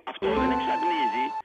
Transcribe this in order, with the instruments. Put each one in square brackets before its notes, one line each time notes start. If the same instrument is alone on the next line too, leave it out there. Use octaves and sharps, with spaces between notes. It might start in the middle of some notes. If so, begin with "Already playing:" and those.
[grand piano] G3
[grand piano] A3 [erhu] A5
[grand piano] C4
B3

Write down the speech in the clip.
Αυτό δεν εξαγνίζει,